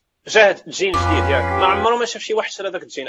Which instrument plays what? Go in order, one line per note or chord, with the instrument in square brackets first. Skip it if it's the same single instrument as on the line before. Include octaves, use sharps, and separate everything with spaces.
[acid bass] F2 [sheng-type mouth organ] C#4 F4 B4 [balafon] D6
[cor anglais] G4